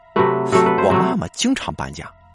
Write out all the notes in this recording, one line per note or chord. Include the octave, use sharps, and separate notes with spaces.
C3 F#3 A3 B4
C3 F#3 A3 A4
B4
C5
C3 F#3 A3 C5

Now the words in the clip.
我妈妈经常搬家，